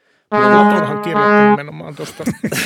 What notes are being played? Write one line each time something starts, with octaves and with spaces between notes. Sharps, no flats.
G#3
G#3